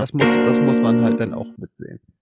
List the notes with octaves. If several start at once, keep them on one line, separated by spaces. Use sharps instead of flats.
A#3 D4 F#4 A#4 C5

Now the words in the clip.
Das muss, das muss man halt dann auch mitsehen.